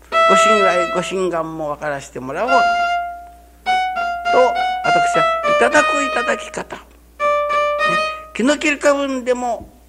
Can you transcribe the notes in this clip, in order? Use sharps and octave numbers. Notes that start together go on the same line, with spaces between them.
E5
F5
F#5
F5
F5
F#5
F5
E5
D5
D#5
D5
D5
D#5